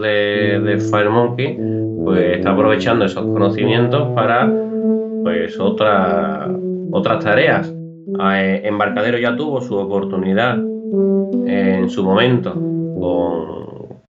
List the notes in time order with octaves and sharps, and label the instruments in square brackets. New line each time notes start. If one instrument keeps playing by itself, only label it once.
[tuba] A2
B2
A2
E2
F#2
F#2
A2
B2
A3
A3
A3
A3
G3
F#3
E3
G3
B3
B3
G3
A3
G3
B3
B3
F#3
E3
F#2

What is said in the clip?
de, de FireMonkey, pues está aprovechando esos conocimientos para pues otra, otras tareas. Ah, eh, Embarcadero ya tuvo su oportunidad en su momento con,